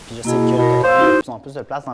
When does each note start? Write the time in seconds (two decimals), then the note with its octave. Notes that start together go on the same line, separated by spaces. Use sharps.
0.25 B2 A#3 E4 G#4
0.57 B2 E4 A#4
0.70 C#5
0.84 C5 F5 C6 E6
0.99 D#4 E4 F#4